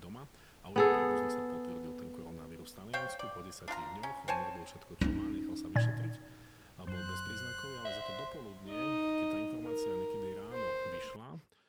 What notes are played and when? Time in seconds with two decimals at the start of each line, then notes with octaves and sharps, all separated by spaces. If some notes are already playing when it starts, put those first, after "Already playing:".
0.76 B3 G#4 A4
2.93 C5 C#5 F5 G5
3.19 D5
3.68 D4 F4 F5 A#5
4.03 C#4
4.28 C4 C#5 G#5 A5
5.01 C#4 D#4
5.76 A#2 G#6
6.87 F#2 C5 F#6
7.85 E5
8.67 D#4 D#5
9.64 A#4
10.52 C5